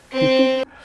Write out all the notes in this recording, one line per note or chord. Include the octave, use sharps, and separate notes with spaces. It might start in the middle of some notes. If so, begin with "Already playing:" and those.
C4